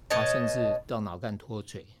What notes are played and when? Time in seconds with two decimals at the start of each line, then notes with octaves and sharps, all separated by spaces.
0.10 B2 C#5 D#5 A5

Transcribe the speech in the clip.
啊，甚至到脑干脱垂，